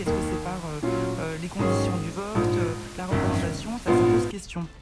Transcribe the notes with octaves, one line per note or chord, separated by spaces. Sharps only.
D#2 D#3 A#3
A#2 F#3 C#4 F4
G#2 D#3 F#3 C#4 G#4
A#1 G#2 F3
G#1 F#2 D#3
A#1 G#2 F3 B3 F4